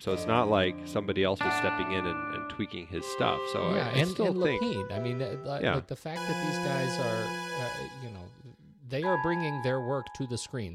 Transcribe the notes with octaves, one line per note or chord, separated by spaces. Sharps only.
F2 D3 D#5
A2 A3 D4 F#5
G4 C5
B4
G4 E5
F3 B4 G#5
G#5 A5 B5 G#6